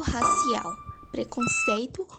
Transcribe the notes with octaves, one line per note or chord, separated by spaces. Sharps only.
D6
E6